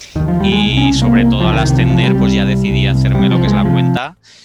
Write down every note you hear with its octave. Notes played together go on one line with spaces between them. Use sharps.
D#2 D#3
F3
D#2 G3
G#3
C2
C#4
C2
A#3
C2 A#3
C2 F3
D#3
C3 D#3
F3
C3 F3
G3
C2 G3
C2
C2
C2
C3 G3
F3
C2
G#3
C3 F3